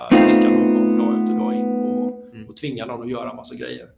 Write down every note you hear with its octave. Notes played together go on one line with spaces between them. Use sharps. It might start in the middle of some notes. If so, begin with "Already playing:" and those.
A3 B3 C4 D#4 F4